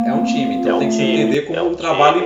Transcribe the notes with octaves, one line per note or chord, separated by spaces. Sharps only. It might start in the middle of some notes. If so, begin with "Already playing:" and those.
Already playing: A3 A#3 F5
C4
C4
F4
A3 E5
E4